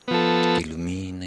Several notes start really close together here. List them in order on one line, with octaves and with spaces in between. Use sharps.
B3 F3 A4